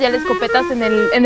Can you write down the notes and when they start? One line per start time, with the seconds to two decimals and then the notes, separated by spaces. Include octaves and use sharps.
0.10 D#4
0.25 F#4
0.39 G#4
0.49 A#4
0.59 F4
0.82 A#4
0.97 A#4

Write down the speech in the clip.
y Ale escopetas en el, en